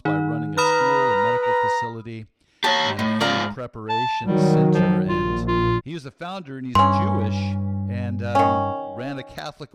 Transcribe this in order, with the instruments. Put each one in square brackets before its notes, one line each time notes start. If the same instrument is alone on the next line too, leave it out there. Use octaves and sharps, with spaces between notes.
[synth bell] D#3 D#4
[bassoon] B4 [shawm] A#5 [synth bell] B5 D#6 F6
[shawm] A#5
[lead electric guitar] G4 C#5 [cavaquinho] A5 A#5
[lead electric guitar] A2 [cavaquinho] D#4
[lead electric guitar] G#2 F4 [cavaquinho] D5 F5 A#5
[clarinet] A5
[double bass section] D#3 F#3 [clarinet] G3
[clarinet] F3
[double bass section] A#1 [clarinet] F4
[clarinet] F4
[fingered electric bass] G2 [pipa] E3 C#4 [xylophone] C6
[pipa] D#3 C#4